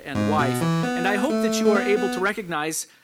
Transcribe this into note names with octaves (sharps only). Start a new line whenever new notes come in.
G#2
B2
E3
B3
A3
A3
B3
B3